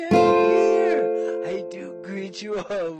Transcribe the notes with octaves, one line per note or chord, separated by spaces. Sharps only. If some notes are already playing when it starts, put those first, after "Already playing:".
A3 F4 C5